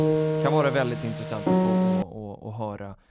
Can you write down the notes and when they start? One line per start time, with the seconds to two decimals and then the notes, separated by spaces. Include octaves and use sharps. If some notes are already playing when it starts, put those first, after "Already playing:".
Already playing: D#3
1.46 F#3